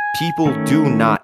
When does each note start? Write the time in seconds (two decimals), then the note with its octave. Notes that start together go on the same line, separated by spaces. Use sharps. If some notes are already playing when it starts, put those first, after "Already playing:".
Already playing: G#5
0.45 D#3 A3 C#4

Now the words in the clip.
people do not